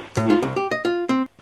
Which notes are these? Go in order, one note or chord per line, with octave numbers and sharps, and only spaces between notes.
A2
F4
C2
G4
D#5
F4
C4